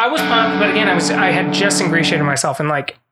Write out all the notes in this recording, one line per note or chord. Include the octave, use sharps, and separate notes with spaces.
F#2 D3